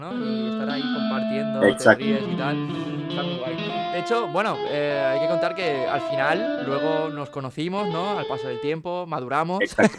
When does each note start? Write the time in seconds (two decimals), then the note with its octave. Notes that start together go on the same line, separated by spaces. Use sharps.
0.11 B3
0.21 A3
0.69 C4
0.81 B3
0.93 A3
2.02 A3
2.14 G#3
2.25 F3
2.38 D3
2.69 F3
2.74 E3
2.86 D3
2.98 E3
3.10 F3
3.46 E3
3.58 G#3
3.70 F4
4.54 G#4
4.66 A4
4.90 E4
5.62 F4
5.74 E4
5.87 F4
5.98 E4
6.10 E4
6.22 D4
6.35 E4
6.46 D4
6.58 B3
6.71 D4
7.78 G#4
7.91 A4
8.03 G#4
8.15 A4